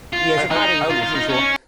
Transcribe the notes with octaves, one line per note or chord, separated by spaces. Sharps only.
F4
D#4
F4
F4
D#4
C#4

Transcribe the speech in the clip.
也是他的一。还有鲁迅说。